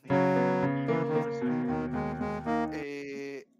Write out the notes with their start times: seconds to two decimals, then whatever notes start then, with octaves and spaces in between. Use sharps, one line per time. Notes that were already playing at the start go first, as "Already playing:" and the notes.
0.10 C#3 F#3
0.36 B3
0.62 C#3
0.88 E3 A#3
1.08 D#3
1.15 A#3
1.41 B2
1.48 D#3
1.68 D#2 D#3
1.93 D#2 G#3
2.20 D#2 G#3
2.46 A#3 D#4